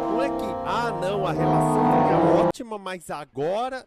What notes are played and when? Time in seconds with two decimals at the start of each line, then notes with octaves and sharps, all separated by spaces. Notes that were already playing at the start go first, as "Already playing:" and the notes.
Already playing: E3 A#3 C4
0.26 G2
0.62 D#3
0.98 D#2
1.34 D#3 A3 B3
1.71 G2
1.85 F3
1.95 F#3
2.06 E3 F3 G3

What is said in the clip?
Não é que, ah, não, a relação vinha ótima, mas agora.